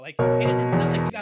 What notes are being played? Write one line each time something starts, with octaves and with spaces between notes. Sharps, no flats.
B2 A#4 C#5
B2
E2